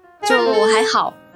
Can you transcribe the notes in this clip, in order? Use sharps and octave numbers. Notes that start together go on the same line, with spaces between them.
G#4
A#4
F4
C4
A4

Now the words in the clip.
就还好，